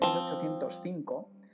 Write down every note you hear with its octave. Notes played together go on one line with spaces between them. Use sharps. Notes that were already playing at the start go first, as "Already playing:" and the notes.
F3 C4